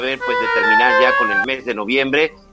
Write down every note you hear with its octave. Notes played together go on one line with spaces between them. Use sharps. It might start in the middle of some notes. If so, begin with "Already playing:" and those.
B4
A#4
A5
C5
C#5
G5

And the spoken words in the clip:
ver, pues de terminar ya con el mes de noviembre